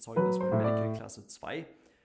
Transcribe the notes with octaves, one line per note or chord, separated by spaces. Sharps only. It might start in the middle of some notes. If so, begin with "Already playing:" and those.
F#3 B4
C5
A2
D5